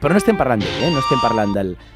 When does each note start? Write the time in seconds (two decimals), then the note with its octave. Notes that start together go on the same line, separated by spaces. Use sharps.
0.02 G4
0.60 G2 C#3 C5
0.80 A#5
0.93 D6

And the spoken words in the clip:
Però no estem parlant d'ell, eh? no estem parlant del